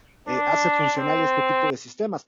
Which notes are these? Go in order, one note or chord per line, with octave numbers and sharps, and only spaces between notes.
D4
C4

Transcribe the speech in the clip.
eh, hace funcional este tipo de sistemas.